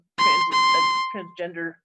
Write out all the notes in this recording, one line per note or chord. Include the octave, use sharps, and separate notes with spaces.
C6
C6